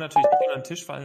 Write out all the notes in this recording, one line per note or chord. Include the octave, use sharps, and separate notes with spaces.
G#5
D5
F#5
C5